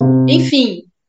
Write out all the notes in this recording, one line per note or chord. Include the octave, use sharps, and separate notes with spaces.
C3